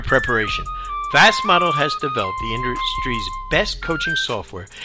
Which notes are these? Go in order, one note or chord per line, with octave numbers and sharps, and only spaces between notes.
A6
G#6
D#6
D#6
D6
C6
D6
D#6
D#6
C6
F6
G6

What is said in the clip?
preparation. Fast Model has developed the industry's best coaching software,